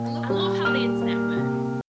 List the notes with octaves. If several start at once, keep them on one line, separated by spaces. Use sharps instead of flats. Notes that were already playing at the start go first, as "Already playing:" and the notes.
Already playing: A#2
G3
A#3 F6
A#3
C3